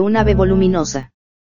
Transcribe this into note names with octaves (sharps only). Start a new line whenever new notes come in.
C2 C3 A3